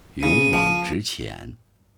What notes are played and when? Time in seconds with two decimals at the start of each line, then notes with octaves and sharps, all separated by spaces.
0.22 C#3 D#7
0.53 F3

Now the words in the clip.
勇往直前》，